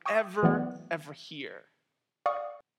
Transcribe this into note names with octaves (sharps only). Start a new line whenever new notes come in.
G5 C#6 D#6 G#6
E3 F#3 A3 B3 D5
D5 F5 C#6 D#6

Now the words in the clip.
ever, ever hear.